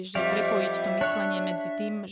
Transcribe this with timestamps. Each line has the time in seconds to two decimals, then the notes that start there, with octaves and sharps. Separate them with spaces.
0.15 F2 G3 G4 D5 E5 F5
1.01 D4 C#5 F#6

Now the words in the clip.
že prepojiť to myslenie medzi tým,